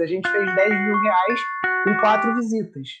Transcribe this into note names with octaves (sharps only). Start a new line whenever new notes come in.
F4 F#6
F#4
C7
F#4
C#6
A6
F#4 F#6
F#4
D6
G4